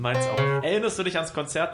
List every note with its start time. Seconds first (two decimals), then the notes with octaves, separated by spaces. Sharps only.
0.14 C4
0.37 C#3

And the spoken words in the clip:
Meins auch. Erinnerst du dich ans Konzert?